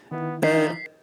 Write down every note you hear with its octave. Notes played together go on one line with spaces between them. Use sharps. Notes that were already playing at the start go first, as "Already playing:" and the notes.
D#3 B3 E4
E3 D4 D#4 F4 B6 C7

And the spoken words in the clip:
äh,